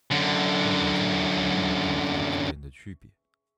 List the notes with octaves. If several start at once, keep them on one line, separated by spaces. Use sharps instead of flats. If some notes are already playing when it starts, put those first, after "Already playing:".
F#2 D3